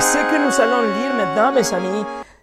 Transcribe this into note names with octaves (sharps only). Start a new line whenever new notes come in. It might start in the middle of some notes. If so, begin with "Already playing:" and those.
Already playing: C4 D#4 G#4 F#5
C#4 F#4
A#3 C#4 G#4 F#5
G#5
G#5
G#5
G#5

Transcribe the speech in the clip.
ce que nous allons lire maintenant, mes amis,